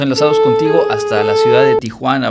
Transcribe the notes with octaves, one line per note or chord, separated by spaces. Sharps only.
A4
G#4
A4